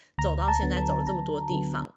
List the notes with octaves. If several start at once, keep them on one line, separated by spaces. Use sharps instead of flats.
D2 A#5
A5
D3 F#3 B3
A5
D2 A#5
D3 F#3 B3